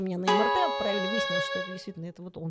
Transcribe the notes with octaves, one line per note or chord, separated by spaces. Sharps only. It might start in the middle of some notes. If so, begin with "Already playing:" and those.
G#4 C#5 B5